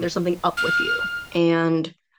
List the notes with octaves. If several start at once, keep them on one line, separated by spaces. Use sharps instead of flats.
F6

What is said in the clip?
there's something up with you and